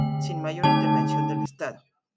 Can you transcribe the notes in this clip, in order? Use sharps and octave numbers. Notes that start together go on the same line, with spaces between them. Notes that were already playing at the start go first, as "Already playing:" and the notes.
Already playing: D3 A3 G5
D3 A3 D#4 A5